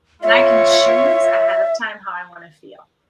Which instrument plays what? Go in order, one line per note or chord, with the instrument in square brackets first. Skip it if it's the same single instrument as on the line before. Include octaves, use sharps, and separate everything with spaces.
[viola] F4 C#5 [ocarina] E5